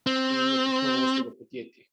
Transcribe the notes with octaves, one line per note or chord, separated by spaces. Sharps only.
C4